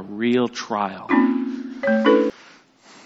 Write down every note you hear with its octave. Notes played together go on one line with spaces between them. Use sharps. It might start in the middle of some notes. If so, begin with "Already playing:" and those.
A#3 C4 C#4 D#4 F4
A3 C#5
C#4 D4 E4 A4 B4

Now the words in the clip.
real trial.